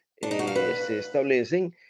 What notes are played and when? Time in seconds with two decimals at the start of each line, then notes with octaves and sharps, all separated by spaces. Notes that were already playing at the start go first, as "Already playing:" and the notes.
0.23 D4
0.31 D#4
0.39 F#4
0.47 F5
0.55 B4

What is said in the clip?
eh, se establecen